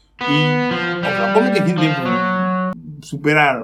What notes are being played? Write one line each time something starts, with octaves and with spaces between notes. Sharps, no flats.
B3
F3
G3
F3
F#3